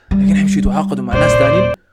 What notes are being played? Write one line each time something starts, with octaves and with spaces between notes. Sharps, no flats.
G3
D#1 A#2 C5 D5